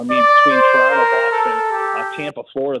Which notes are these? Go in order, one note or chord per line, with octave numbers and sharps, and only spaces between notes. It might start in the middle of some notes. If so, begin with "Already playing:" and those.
D5
C5
A#4
A4
G4